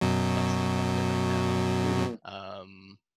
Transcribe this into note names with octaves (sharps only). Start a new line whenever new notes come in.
F#2 B2 F#3